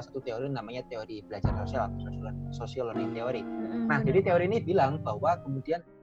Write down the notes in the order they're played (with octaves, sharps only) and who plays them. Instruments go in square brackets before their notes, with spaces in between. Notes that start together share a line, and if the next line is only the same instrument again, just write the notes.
[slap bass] F#1 F#2 A#3
[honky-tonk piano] A#2 E4 F4
[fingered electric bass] G2 A#2 D3 E3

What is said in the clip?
satu teori namanya teori belajar sosial atau social, social learning theory. Mm-hmm. Nah, jadi teori ini bilang bahwa kemudian